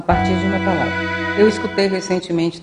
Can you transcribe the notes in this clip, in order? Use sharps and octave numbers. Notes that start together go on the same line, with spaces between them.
F#2 E4 B4 F#5